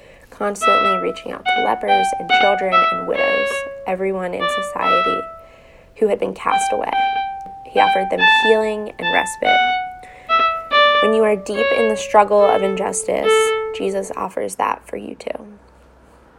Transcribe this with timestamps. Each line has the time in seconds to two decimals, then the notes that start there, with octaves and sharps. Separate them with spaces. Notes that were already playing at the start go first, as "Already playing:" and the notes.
0.61 E5
1.45 F#5
1.88 G5
2.30 F#5
2.72 E5
3.15 C#5
4.40 D5
4.82 E5
6.50 G5
6.92 G5
7.77 G5
8.19 A5
9.03 A5
9.45 F#5
10.29 E5
10.72 D5
11.55 C#5
12.39 A4
13.24 A4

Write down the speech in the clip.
constantly reaching out to lepers and children and widows, everyone in society who had been cast away. He offered them healing and respite. When you are deep in the struggle of injustice, Jesus offers that for you too.